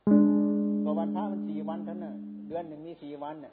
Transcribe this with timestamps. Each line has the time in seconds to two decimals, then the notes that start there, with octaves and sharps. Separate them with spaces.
0.07 G#3 D4